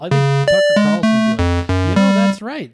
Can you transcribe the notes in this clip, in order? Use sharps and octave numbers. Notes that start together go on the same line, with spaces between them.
C#3
D5
G#3
A3
F2
F#2
G3